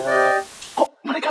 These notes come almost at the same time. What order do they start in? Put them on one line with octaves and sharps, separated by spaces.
D5 D#5 G4